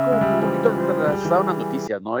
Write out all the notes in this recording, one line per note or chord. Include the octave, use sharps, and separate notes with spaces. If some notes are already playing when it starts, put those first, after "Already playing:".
Already playing: C#3 E5
G#3
G3
F3
E3 C5
F3 C5
G3 G#4
E3